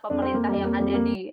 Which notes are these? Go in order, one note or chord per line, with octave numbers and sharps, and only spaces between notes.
F2 D4
C4
F2 A#3
G3
F2
A#3
F2 G3
A#3